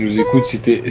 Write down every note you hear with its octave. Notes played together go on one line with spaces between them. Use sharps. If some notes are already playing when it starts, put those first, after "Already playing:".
A#4
B4